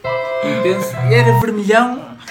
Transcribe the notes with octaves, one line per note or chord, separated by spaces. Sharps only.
C5 E5 B5 D6
B2 E5
A#5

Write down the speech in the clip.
Um penso, e era vermelhão.